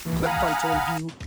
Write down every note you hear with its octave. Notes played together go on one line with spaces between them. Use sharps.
D#2 E3
F5 F#5 G#5 A#5 B5 D#6